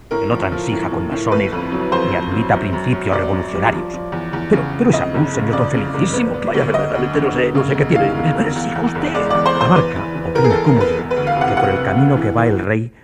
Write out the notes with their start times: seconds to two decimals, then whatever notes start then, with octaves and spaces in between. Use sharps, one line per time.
0.11 A2 A#4
0.31 F3
0.52 F3
0.72 A2
0.91 A2
1.12 A2
1.32 G1 B4
1.52 F2
1.72 F#3
1.92 F2 C5
2.12 F2
2.32 F#3
2.53 F#2
2.73 F#2
2.92 F#2
3.12 F#2 D5
3.32 F#2
3.53 G3
3.73 F3
3.93 F3
4.12 E2
4.33 E2
4.53 C#3
4.73 C#3
4.93 F2 D#5
5.14 F#1
5.34 C#3
5.53 C#3 D5
5.74 C#3
5.93 F#1
6.13 B3
6.34 B3
6.54 D2
6.74 D2 D#5
6.95 D2
7.14 D3
7.34 E1
7.55 C#3
7.74 E1
7.94 E3 F5
8.14 E1
8.35 E1
8.55 E2
8.75 E2
8.95 F#1
9.15 G#3 D5
9.30 E2 D5
9.46 C5
9.55 F#1
9.61 C5
9.76 E2 B4
9.96 E3
10.15 E3
10.35 E2 A#4
10.44 G#4
10.50 A4
10.55 E2
10.66 A#4
10.76 E2 B4
10.96 E1
11.11 B4
11.16 D2
11.27 F5
11.36 C3 F#5
11.56 C3 F#5
11.76 C3
11.96 D2
12.17 E3
12.37 E3